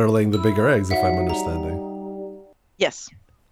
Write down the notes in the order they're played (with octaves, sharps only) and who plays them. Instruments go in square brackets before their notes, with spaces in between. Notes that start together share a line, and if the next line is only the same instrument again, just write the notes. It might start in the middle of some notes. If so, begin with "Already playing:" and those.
[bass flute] E4 [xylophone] E6
[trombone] F#3 [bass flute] D#4 [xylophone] E5 F#5
[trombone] G3 [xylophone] A#5